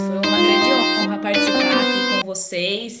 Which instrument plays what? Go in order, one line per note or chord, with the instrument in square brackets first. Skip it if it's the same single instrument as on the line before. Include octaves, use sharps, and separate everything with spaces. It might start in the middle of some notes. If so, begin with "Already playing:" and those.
Already playing: [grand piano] G3
[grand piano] D#4 [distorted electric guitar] C5
[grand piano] F4
G4
D#4
[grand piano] D4 [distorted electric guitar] B4
[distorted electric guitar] C5
[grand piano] C4
[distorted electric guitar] D5
[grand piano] B3 [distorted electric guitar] C5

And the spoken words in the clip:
Foi uma grande honra participar aqui com vocês.